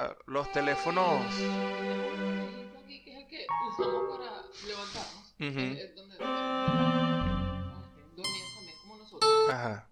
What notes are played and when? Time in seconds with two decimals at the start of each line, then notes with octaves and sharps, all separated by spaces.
0.43 G4
1.00 G3 B4
3.49 G#5 A#5 C#6
3.79 F#4 G4 B4
6.20 C4 D5
6.67 E3 A#3 B3
7.21 F1 F#2
8.24 C6
9.22 A4